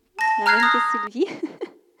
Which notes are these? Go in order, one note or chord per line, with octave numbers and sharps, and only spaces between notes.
A5 A#6
A#5 F6 F#6 G#6 C7
D#6 A#6